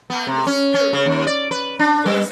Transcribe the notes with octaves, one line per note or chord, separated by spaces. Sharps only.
B3
C3
C#4
C#4
C#3
D#2
D5
B4
D4
G3